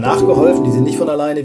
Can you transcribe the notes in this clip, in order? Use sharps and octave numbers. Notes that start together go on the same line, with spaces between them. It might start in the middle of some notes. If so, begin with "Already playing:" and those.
B2 A3 G4 B4
D4 F#4
F#4
C4 E4
D3 F#3 A3